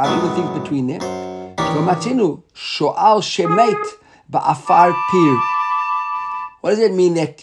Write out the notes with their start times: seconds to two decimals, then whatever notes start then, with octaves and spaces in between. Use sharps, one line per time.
0.04 F#2 A2 F#3 G#3 A3 B3
1.00 F#2 C5
1.58 A1 D#3 C#4 D4 G4
3.45 G#4
4.66 A5 B5 D6